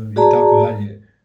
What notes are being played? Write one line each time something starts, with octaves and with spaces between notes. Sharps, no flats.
F#4 G#4 D5 A5 A#5